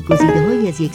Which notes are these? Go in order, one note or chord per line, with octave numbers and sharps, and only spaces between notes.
D5
D#4
G#4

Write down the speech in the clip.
گزیده های از یک